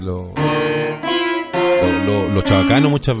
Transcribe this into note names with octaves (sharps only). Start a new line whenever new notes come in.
A#2 D3 D#3
E4 F4
F3 F4
C#4 D#4
C#4 D4